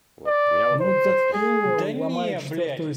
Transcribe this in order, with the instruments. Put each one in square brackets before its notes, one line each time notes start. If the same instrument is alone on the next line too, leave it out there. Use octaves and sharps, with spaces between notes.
[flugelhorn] D5
C5
G#4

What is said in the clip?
Вот. У меня вот, ну, вот, Дэдпул да ломает не, четвертую блядь.